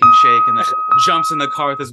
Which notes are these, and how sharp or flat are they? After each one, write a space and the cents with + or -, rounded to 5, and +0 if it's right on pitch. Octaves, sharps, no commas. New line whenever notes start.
D#6 +25
D#6 +40